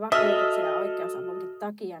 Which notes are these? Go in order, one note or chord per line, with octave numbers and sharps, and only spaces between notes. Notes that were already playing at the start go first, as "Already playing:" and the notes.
F#4 A4 D#5 E5 D#6 F6